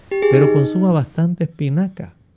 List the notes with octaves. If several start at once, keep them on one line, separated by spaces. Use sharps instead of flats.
G4
G#4
D#4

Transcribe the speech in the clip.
pero consuma bastante espinaca,